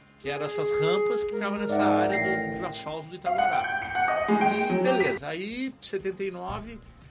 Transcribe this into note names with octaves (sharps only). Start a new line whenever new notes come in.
G#4
G#3 A#4
G#2 D5 E5 F#5
A1 G5 A#6 C7
F5
F#5
G5
G6
C#7
F#5
D#5
G#3
G5
F#3
G4
B6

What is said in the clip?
que eram essas rampas que ficavam nessa área do, do asfalto do Itaguará. E beleza, aí 79,